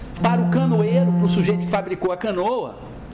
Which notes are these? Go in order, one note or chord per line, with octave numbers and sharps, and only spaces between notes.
F3
E3
F3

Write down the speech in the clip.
para o canoeiro, para o sujeito que fabricou a canoa,